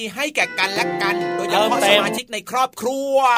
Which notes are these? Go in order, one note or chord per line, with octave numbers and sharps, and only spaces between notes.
B4
G4
F3
F4
B4
C#4
C5
A3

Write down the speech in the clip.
ให้แก่กันและกัน โดยเฉพาะเติมเต็สมมาชิกในครอบครัว